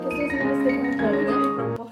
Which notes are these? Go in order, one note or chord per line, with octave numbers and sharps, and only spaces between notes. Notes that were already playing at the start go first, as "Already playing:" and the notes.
Already playing: F3 A#3 D#4
D#7
C#7
A#6
C#3 G#3 C#4 A#6
A#6
C#7
A#6
D#3 G#3 C#4 G#6
A#6
D#6
C#6
A#2 A#3